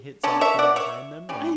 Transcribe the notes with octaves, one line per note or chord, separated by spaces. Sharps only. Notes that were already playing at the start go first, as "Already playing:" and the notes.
D3 F#3 C#4 A4 C#5
C#5 E5
D5 F#5
C#5 E5
C#3 G3 C#4